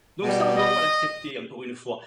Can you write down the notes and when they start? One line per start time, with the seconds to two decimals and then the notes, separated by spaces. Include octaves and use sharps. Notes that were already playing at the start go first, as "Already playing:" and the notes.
0.23 B2 G3
0.55 D#5